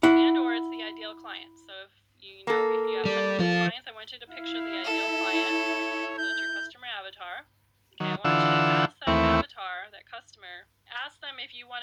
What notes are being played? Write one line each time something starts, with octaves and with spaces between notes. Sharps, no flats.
E4 F#5
A#3 A4
G3
F3 F4
E4 F5
A4
C#5
G6
D#3 F#3
D3 E3 D4 F4 F#5 E6
D#2 E3 A3 C4 E4 C#6